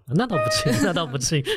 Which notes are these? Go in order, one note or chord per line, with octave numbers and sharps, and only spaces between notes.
D#5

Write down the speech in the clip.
那倒不至于，那倒不至于。